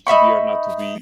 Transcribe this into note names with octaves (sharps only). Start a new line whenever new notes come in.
D#4 E5 B5 C#6